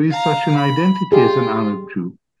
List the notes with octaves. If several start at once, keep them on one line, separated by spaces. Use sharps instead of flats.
F5 A#5
B5
F4 G4 G#4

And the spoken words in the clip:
is such an identity as an Arab Jew.